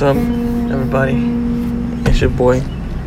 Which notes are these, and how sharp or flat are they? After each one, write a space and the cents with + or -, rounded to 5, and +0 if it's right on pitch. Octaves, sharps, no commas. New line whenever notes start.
A#3 +30
A#3 +35